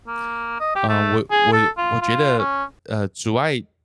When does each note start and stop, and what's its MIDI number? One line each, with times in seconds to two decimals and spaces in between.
0.07 0.58 58
0.60 0.74 75
0.76 0.86 67
0.89 1.16 57
1.31 1.48 68
1.53 1.68 69
1.77 1.99 65
2.01 2.35 65
2.39 2.64 61